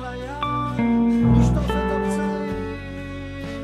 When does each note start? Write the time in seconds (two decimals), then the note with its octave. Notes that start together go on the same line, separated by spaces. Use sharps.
0.43 B2 D6
0.79 A#3
1.20 B1 B2 E3
1.70 G3 A4